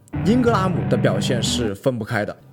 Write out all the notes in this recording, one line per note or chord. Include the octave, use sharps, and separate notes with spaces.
G#1 F2 D3 D4
F2 B2 D3 E3
F1 B2 D3 G3
D#2 B3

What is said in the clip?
英格拉姆的表现是分不开的。